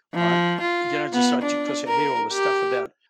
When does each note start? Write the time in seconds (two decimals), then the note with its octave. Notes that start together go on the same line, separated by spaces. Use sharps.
0.14 F3
0.61 F4
1.13 B3
1.42 D4
1.88 A#4
2.33 G4